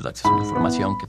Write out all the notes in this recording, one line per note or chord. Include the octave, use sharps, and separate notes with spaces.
G#2 B5
E3 B3